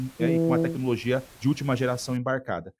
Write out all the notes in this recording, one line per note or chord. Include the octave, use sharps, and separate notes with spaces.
E3